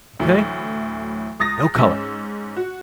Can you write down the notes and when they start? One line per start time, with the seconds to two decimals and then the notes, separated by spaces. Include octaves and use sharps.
0.19 D2 A2 E3 F#3
1.40 C#2 D#6 A6 A#6
1.79 G#2 C#4 E6
2.57 F#4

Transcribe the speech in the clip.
okay? No color.